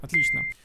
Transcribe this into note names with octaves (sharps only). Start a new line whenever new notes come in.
C7